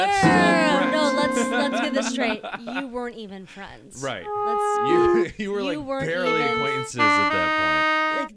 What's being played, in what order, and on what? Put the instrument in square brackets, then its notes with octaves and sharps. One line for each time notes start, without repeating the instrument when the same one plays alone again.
[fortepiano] E3 F#3 [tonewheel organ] A#3 C4 [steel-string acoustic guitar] D4 G#5 [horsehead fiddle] C5
[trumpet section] G#4
[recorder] F4
[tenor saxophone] A4
D4
D#4